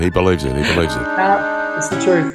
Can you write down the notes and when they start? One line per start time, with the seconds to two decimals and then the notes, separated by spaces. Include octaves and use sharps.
0.11 G#3 A5
0.83 G#3 D4 D#4
1.92 C#4 E4 G4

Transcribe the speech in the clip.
He believes it. He believes it. Uh, it's the truth.